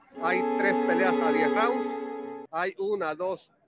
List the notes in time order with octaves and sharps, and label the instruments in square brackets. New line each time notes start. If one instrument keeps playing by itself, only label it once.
[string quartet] B3 C#4 G#4 A4